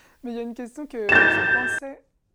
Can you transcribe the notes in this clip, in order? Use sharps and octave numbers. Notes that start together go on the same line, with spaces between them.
G6 A6 E7